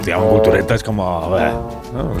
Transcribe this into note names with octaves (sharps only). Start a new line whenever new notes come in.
A2
A#2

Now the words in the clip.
Te llaman cultureta, es como... ver, ¿no?